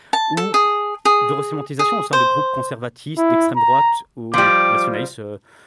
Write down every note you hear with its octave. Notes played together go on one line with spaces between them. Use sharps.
A5
A4
G#4
G#4
G#4
C5
E4
A#5
F3 G3 D6